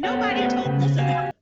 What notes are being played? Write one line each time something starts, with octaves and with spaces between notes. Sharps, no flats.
B3 G4 A4 C#5 F#5
A3 B3 G4 B4 C5 F#5
C#3
F#4 G4 F5 G#5